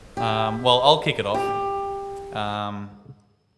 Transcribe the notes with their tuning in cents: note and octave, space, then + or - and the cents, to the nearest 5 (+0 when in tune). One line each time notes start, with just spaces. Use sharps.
G4 +25
G4 +15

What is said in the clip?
Um, well, I'll kick it off. Um,